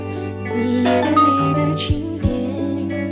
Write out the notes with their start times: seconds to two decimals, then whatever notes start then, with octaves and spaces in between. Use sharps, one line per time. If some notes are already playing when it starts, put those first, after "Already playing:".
0.85 F#4 D#5 F5
1.03 D4 D#4 A5
1.17 D#6
1.39 D#2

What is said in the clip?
你眼里的景点，